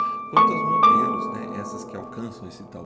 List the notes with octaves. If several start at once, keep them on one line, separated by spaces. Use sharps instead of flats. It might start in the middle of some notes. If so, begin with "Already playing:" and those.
Already playing: D6
C#6
D6